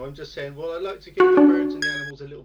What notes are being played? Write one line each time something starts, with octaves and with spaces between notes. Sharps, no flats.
F#4
D4
G#6